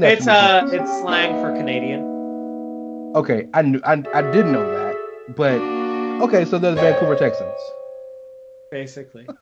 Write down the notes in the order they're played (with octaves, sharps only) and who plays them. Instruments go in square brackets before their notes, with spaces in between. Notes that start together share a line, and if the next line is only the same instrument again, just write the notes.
[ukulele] G5
C#5
C#4
G4
[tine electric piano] A#3 D#4 B4 D#5 E5 F#5
[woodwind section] F#4 G#4 A4 D5 E5
[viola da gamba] A#3 D4 F#4
[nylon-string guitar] C5 C#5 D#5 G5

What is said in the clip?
that. It's to me, uh, please. it's slang for Canadian. okay. I knew, I, I did know that, but okay. So they're the Vancouver Texans. basically.